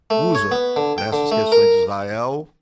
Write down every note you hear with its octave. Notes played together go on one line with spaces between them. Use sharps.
A3
C#5
B3
D3
G5
D3
A3
A#4